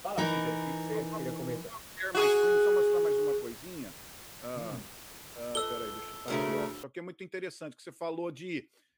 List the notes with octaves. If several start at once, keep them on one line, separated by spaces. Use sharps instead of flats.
E3 D#4 A#4
F#4 G#4
F4 A4 A5 E6 G7
C#3 A3 D4 F#4 A#4 D#5